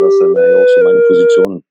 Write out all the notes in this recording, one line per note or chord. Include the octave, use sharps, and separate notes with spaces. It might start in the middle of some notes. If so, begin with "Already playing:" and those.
Already playing: G4
B4
A#4